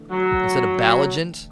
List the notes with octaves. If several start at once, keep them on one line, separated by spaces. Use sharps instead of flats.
F#3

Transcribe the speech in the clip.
instead of Balagant.